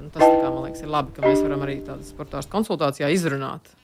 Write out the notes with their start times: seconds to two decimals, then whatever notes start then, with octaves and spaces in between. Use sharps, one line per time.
0.19 D#4 E4 B4 D#5 G5 A5
1.23 D4 G4 D#5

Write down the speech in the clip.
Un tas, kā, man liekas, ir labi, ka mēs varam arī tādas sportāžas konsultācijā izrunāt.